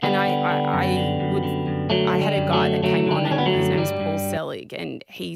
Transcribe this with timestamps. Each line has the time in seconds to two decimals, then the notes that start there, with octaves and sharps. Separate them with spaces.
0.03 D3 G3 B3
0.27 D3
0.50 D3
0.73 F#2
0.97 D3
1.20 F#2
1.44 D3
1.67 F#2
1.90 D3 F#3 A3
2.13 D3
2.21 G3
2.36 F#2
2.53 F#3 A3
2.61 D3
2.83 D3 F#3 A3
3.06 D3 A3
3.15 G3
3.25 D4
3.31 D3 C#4
3.38 B3
3.46 F#3 A3
3.53 F#2
3.77 G2 G3
4.00 G2